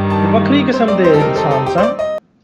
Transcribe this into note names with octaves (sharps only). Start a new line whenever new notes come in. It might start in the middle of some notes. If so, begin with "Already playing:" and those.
Already playing: G2 D#3 G3
A5
C3 G3 C4 D#4 C5
D5
C5
A4
A#4
A4
A4
G4
C5
D5
D#5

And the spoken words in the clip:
ਵੱਖਰੀ ਕਿਸਮ ਦੇ ਇਨਸਾਨ ਸਨ।